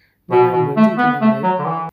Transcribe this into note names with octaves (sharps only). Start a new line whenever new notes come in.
B2
B2
A3
B3
A3
F#3
D3
E3